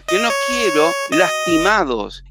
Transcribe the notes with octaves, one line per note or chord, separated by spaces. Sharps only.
D#5
C#5
D#5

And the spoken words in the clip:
Que no quiero lastimados.